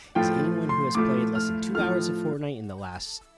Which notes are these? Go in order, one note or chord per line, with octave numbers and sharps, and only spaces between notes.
A2 F3 A3 F4 G5
C6
A2 F3 A3 F4 D6
F6
A2 F3 A3 F4 F6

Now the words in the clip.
is anyone who has played less than two hours of Fortnite in the last